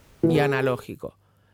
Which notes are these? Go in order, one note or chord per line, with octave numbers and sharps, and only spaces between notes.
E3
B3
G#4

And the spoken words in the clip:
y analógico.